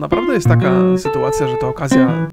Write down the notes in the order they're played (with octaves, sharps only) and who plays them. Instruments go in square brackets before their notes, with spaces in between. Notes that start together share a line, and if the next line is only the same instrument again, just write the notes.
[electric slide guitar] F4
A#2
F#3
A4
C4
E3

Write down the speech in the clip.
naprawdę jest taka sytuacja, że ta okazja